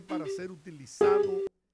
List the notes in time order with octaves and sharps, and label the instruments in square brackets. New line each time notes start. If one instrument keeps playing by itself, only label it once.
[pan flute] D#4
G4
[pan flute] G4 [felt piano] G#4